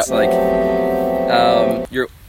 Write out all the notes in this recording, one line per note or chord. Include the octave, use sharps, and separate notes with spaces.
F3 F#3 A3 B3 C4 G4